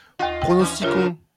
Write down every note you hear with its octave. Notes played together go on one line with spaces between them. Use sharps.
D#2 F4 D#5 F#5
G5
E3 C#4
F#2 A#2 C#3 F4 A#4 C#5 E5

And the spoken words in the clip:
Pronostiquons